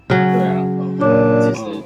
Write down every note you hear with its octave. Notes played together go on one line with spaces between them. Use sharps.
C#3 F#3
A#2 D4 F4 C#5 D6